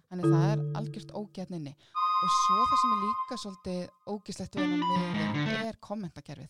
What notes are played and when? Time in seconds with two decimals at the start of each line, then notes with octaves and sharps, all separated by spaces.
0.23 D3 E4 A4
1.96 C6 D#6
4.58 D4
4.82 B5
4.96 F3
5.14 G#2
5.34 D3
5.46 A3